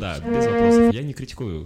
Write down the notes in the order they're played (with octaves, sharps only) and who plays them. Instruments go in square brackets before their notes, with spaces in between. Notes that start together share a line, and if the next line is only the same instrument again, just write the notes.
[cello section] A#3